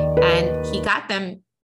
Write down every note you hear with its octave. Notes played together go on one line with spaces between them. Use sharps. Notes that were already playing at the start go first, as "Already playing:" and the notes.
Already playing: D#2 D#3 D5
B4